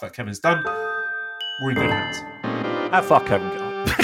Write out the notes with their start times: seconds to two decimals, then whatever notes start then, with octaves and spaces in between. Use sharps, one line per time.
0.44 G6
0.65 A4 F5 D#6
1.41 F#7
1.76 E1 A1 D3 C7
1.91 A5 A6 C7
2.44 A#2 G3 A3 C4 C#4 D#4
2.64 D4 D#4 F4 G4 B4 C5
2.93 G3 G4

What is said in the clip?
that Kevin's done, we're in good hands. Ah, fuck Kevin Kelly.